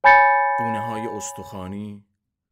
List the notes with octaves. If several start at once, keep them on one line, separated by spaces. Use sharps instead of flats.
C#5 G#5 B5 G6 A6 C#7